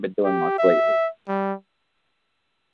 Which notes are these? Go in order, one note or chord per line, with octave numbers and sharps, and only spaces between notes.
G4
E5
G3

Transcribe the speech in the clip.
been doing much lately.